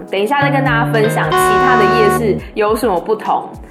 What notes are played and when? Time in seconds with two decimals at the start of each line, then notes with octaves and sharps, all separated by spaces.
0.42 D3
1.04 D#3 C5
1.32 D#2 F#4 C6